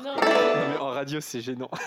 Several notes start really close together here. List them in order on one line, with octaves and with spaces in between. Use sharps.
A#4 A4 E4 D4 B3